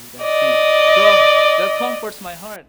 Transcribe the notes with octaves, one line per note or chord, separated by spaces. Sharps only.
D5 D#5